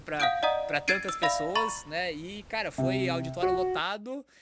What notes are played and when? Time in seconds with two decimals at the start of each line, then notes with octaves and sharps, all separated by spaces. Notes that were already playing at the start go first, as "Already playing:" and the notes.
0.20 F5 F#5 D#6 G6 D7
0.43 D5 D#5 F#5 A#5 D#6
0.88 E6 G#6 A6 C7 D7 D#7
1.09 E6
1.22 D5 E5 F5 B5 E6 A#6
1.55 A#5 B5 C#6 A6
2.78 C3
3.42 F#4